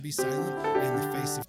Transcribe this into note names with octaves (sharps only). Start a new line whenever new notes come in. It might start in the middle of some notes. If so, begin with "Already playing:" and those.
C4 G4
D3
E4
A4
D4 G4
D3
D3